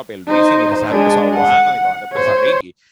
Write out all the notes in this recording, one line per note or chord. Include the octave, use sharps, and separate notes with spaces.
D#4 C5
G#3 D4
F#5
C5 C#5